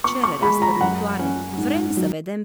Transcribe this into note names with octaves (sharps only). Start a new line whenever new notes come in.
B3 C#6
C#6
G#3 B5
A#5
F#2 F#5
C#4
G#2
F#3